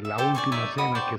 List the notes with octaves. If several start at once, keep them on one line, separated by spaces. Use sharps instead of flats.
E5
G4 A4 C5 A5
D5 G#5 C#6
D#4 C#5 D5 E5
F#4 D#5 B5 D#6
C5 D5 G5 C#6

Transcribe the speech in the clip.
la última cena que